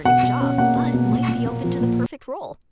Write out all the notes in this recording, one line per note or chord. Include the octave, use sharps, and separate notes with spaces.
B2 F#5
B2
C#4
A#3 F#5
B2
B2
A#2
A#2
A#3
F3
A#2